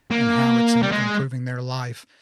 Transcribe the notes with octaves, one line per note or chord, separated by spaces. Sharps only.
A#3
G3
G#3